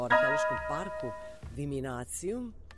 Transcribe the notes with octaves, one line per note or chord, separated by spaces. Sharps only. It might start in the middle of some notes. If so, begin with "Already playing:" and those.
D#5 A#5 B5 F6 G#6 A#6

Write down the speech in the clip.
u arheološkom parku Viminacijum.